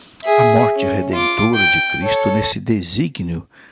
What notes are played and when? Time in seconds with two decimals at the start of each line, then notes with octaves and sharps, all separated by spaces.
0.23 G#4 E5
0.76 C#4
1.12 F4 D6
1.54 G5
2.02 A4 C#5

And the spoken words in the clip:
a morte redentora de Cristo nesse desígnio